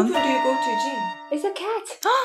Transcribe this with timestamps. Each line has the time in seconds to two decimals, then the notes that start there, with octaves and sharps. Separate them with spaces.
0.14 D4 E5 A#5 F7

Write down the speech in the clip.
often do you go to gym? it's a cat